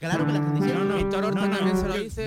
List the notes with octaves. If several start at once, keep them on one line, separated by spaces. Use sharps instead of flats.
E3
D3
G3
G3
F#3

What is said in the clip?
claro que la están diciendo. No, no, Víctor Horta no, no, también se lo yo- dice.